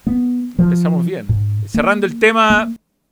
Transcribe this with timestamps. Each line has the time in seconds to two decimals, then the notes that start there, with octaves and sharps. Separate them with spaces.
0.07 B3
0.59 F3
1.29 G#2
1.74 A#3
2.50 A#3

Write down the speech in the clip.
Empezamos bien. Cerrando el tema,